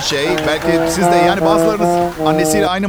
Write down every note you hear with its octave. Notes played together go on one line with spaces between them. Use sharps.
D#3
E3
F3
E3
F3
D#3